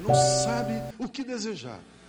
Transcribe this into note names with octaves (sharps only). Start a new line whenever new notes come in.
C3 D5 F#5